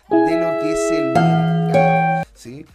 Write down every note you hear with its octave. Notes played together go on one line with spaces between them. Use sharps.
E4 G#4 G#5
E5
E3 F5 F#5
C#5 G5